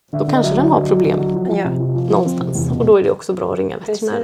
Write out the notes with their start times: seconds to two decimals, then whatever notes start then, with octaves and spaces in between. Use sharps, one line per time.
0.13 D3 E5
0.28 D3
0.35 D#5
0.43 F#3 E5
0.58 D3
0.74 F#3 D#5
0.89 F#3
1.04 D3
1.18 F#3
1.34 F3
1.49 F3
1.65 C3
1.80 F3
1.94 F3
2.10 F3
2.26 C4
2.40 C3
2.55 E2
2.70 B2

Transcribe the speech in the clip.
Då kanske den har problem ja, någonstans. Och då är det också bra att ringa veterinären.